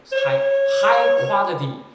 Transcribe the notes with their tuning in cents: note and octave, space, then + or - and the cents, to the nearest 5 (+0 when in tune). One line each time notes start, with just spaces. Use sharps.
C#5 -15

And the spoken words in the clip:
high high quality